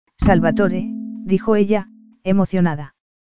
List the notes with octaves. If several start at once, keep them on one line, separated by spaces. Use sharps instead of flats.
A3 C4